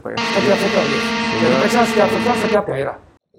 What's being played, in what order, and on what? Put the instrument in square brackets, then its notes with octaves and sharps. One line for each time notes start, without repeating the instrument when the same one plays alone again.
[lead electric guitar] A3 A#3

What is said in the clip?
Pak ya. Setiap sektor, ya. Sehingga, Jadi periksa setiap sektor, setiap daerah